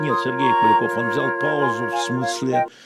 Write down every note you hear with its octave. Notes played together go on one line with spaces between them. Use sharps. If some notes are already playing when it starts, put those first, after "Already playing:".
Already playing: F4 A#4 C#5
C6 D#6
A#5 C#6
G#5 C6
F5 G#5
C#5 F5
D#5 G5